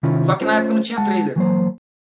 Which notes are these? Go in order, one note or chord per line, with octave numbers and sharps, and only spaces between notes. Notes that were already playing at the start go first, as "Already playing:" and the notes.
C3 D#3 C#4 E4 F4
A3 C#4 F4 C5
G#3 F#5 A5
E3 F#3 A#3 C5